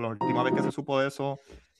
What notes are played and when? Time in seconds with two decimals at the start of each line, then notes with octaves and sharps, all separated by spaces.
0.21 C3 F3 C4 D#4 A#5
0.51 C3 F3 G#3 D#4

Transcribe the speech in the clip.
La última vez que se supo de eso